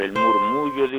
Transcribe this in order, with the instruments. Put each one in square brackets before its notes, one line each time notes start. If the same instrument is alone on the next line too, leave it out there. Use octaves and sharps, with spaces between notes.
[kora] C5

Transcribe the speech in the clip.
el murmullo de